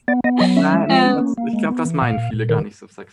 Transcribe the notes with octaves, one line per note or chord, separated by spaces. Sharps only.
B3 D5
B3 D#5
F#3 D#5
C#4 E5
G#3
G#3
C#4
A#3
A#3
G#3
B3
E3
A#2 F5
A#2
A#2
D#3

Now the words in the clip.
Nein, ähm, das, ich glaube, das meinen viele gar nicht so